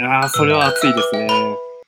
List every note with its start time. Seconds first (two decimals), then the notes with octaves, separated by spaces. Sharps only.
0.22 F#6
0.34 B4 E6
0.50 E5 G5
0.61 G6
0.65 B4 F#6
0.76 F#6
0.81 E5 G5 E6
0.97 B4 D6
1.14 E5 G5
1.29 B4 B5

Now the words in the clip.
ああ、それは熱いですね。